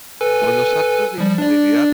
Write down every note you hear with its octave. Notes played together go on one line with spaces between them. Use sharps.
A4 B4 G#5
F3 G3
D4 D5